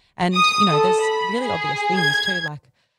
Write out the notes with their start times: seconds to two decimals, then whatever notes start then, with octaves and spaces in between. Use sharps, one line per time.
0.36 D#6
0.72 A4
1.02 B5
1.42 G#4
1.99 G#6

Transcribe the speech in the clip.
And, you know, there's really obvious things too, like,